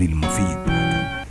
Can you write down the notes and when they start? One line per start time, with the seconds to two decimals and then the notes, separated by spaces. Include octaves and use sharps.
0.22 A1 F#3 A#3 C4 C#5
0.65 G2 B2 E3 G3 C#4 G5